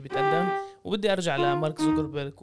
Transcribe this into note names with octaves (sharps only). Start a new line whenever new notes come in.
G4
F4
D#4